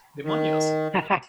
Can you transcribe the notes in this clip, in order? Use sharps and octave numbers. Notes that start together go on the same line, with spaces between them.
D#3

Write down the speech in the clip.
Demonios.